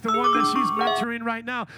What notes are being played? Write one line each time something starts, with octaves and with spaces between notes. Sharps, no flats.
E6
G#4
D6
D4 E6
D6
D4 C#6
G#4 F#5
E5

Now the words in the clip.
to one that she's mentoring right now.